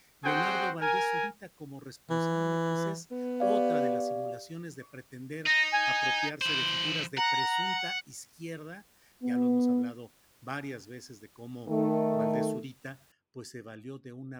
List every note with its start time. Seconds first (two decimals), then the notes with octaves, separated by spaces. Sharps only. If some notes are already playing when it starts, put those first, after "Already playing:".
0.25 C4 F#4 G#4 C5 F#5 G5
0.80 A#4 G#5
2.10 E3
3.11 B3
3.40 G4 D5 F5
5.46 D#4 A#6
5.72 G#5
6.42 E3 C5 F#7
7.17 F#5 A#5
9.23 B3
11.68 D#3 A3